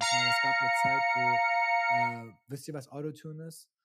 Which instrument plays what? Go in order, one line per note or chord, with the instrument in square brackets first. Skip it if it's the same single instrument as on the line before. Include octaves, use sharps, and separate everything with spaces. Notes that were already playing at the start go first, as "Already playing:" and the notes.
[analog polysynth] F5 A#5 C#7